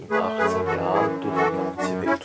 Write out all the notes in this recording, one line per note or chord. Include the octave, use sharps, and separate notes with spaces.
A3 G#4 B4
F#2 G#4 B4
E3 F#4 A4
F#2 E4 G#4
E3
F#4 A4
F#2
F#2 D4 F#4
C#4 E4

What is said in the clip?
in 18 Jahren durch die ganze Welt